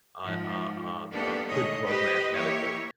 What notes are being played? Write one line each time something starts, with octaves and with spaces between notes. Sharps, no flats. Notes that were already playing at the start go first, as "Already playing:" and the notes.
G#2 F3
A#3 B3 D4 G4 A4
A2 D#3 G#3 G#4 C#5 D#5
G4 B4 C5 D#5
E3 A#3 E4 G4 C#5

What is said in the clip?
uh, uh, uh, uh good program medically.